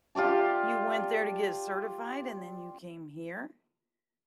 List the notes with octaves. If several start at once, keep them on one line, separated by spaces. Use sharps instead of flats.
F4 G4 D5 A5